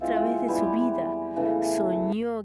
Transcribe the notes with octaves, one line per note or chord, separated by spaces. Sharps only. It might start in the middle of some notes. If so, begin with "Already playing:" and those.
Already playing: E3 G#3 C4 F4
G3 B3 E4
C#3 E3 A3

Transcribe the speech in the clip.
través de su vida. Soñó